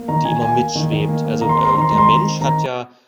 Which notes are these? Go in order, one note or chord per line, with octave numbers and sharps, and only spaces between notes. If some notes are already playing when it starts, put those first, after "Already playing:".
Already playing: A#3
D#3 A#5
D#3 G#5
A#3 G#5
A#3
D#3
D#3
A#3
A#3
D#3 A#5
C6
C4 A#5
C6
D#3 A#5
C6
G#3 A#5
C6
D#3 A#5
C4
D#3 A#5